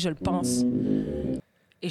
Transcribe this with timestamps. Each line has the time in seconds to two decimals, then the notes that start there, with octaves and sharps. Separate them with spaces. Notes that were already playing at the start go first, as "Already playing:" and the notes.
0.21 F#2
0.40 B2
0.56 B2
0.70 G#1
0.84 G#1
1.05 D2
1.23 C2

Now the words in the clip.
je le pense. Et